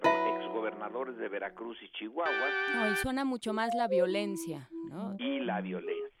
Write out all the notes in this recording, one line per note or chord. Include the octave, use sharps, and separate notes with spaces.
F#3 E4 B4 E5
G4 F#5 G5 A5 D6
G4
F5
C5
E4
E4
G3
C#5
F#3
G#4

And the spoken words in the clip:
exgobernadores de Veracruz y Chihuahua. No, y suena mucho más la violencia, ¿no? Y la violencia.